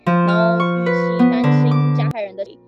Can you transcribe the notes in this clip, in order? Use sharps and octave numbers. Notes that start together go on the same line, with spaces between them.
F3
F6
C#6
B4
B3
D3
D6